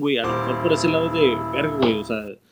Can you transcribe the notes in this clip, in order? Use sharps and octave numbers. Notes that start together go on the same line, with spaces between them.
D#1 E4 C5 D6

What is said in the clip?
güey. A lo mejor por ese lado es de verga, güey. O sea,